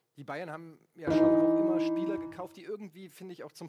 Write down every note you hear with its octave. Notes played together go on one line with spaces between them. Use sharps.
E3 D#4